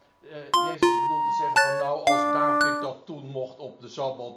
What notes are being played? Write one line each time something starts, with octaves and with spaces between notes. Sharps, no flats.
F4 C6
F4 A#5
C#5 A5 F#6 A6
D4 F5
F#6